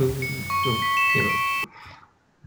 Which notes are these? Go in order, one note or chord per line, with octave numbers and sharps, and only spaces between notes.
C#7
C#6
G7
B6
E7
B6
D7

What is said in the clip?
Nie, no, nie wiem.